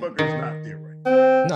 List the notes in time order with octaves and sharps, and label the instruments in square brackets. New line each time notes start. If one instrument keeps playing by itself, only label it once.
[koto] D#3
[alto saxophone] C4